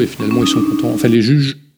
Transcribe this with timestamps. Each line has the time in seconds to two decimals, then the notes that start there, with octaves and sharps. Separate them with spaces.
0.20 C#4
0.31 C#4
0.42 D#4
0.54 D4